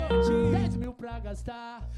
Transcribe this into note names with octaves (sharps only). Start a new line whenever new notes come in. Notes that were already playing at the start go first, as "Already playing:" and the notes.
Already playing: C#2
F#3 A#4
A#3
G#2